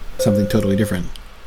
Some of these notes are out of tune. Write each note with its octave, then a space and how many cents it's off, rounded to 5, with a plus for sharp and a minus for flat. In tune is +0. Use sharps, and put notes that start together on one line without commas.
C5 -5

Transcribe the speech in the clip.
something totally different.